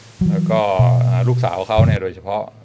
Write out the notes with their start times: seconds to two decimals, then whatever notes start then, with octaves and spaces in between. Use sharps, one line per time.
0.21 E3 F#3
0.79 B2
1.78 G2 C3 D#3 F#3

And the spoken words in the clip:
แล้วก็อ่าลูกสาวเขาเนี่ยโดยเฉพาะ